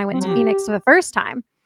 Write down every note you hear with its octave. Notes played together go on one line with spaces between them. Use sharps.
C4
F#3
G4